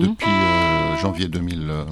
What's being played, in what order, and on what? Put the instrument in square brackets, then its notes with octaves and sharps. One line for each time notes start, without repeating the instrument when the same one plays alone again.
[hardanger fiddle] E4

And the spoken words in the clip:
depuis euh, janvier 2000,